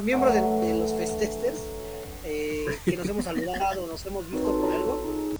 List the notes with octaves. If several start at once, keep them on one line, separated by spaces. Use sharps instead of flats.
A2 D3 E3 F#3
C4 D#4 F#4 A#4 B4 C#5
F#4 A4 A#4 A5 C6
F4 C#5 A#5
A4
D#4 G#4